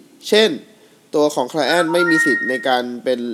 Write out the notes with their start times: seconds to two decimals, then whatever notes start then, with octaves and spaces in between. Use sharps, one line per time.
1.68 F#6
1.78 E6
1.88 A#5
1.98 F6
2.07 A#6